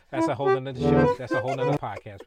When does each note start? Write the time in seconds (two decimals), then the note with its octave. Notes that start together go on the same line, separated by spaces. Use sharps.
0.16 E4
0.45 G4
0.73 E2 D3
0.96 C5
1.02 B4
1.30 C5
1.59 D3 B4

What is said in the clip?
That's a whole nother show. That's a whole nother podcast.